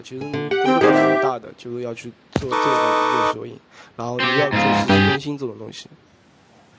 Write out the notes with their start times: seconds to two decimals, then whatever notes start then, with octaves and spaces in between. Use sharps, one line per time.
0.21 G#5
0.34 D3
0.51 G4 F#5
0.66 C4 G5
0.81 D#3 B3 C4 G4 G#4
0.93 E5
2.52 D#4 A4 B4 D#5 C#6 D6
4.20 C4 G4
4.53 G#2 F4
4.89 G2 G4 G#4